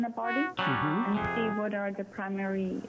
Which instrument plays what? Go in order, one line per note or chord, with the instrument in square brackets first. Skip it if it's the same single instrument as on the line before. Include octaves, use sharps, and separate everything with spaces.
[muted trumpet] F#4
[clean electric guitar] F#3 G3 D4 [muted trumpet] C#4
[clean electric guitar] F2 C3 [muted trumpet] G#4